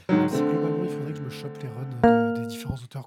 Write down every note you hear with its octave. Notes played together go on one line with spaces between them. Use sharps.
G#2 D#3 F#3
D3 A3 C4
A#3 F6